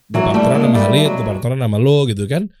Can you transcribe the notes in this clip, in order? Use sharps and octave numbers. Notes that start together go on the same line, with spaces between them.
E3 F#3
G3 A3
G#3 A#3
G3 A3
A3
F#3 G#3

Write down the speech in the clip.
gue partneran sama Halid, gue partneran sama lo gitu kan.